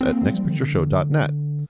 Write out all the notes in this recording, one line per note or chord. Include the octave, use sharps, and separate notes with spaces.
C4
A#3
G3
F3
D3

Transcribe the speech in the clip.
at nextpictureshow.net.